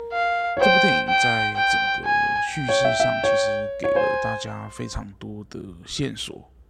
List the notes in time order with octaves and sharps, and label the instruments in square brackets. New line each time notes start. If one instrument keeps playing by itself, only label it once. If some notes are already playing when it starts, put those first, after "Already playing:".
Already playing: [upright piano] A#4
[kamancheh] F5
[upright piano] C#5
[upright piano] C5 [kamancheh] G5
[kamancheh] G5
G5
G#5
G5
[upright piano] C#5
E5
E5
C#5
C#5
[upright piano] C5 [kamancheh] G#5